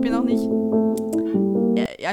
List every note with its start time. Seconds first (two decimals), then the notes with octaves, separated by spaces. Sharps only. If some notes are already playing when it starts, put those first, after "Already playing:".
Already playing: A3 C4
0.10 E4
0.30 A3
0.51 A3
0.72 A3
0.93 A3
1.13 E4
1.34 G3
1.55 A#3